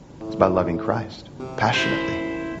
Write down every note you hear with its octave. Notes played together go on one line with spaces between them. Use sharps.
A2
C3
F#2 E4 C5